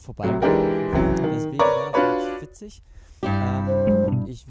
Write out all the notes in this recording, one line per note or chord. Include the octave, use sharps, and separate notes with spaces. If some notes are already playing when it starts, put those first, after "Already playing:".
A2 C3 F#3 A3
E3 G#3 D4 D#4 G4 A#4
C#2 C3 E3 F#3
D#3
A#4 B4 C#5 D5 A#5 C#6
D4 F4 F#4 B4 C#5 D5
G2 E4 G4
C5
F#3 G#3
B2 D4